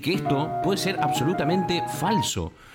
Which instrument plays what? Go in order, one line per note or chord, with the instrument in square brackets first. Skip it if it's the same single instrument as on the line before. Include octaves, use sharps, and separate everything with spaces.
[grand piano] D3
[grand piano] B2 [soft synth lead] F5
[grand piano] D#3
[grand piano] D#3 [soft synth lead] F#5
[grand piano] D3 [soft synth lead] G#5
[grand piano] B2 [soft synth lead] F5
[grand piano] A#2 [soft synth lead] G#5
[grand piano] B2 [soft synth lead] G#5
[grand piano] B2 [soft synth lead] G#5
[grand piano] D3
[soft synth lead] A#5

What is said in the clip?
que esto puede ser absolutamente falso.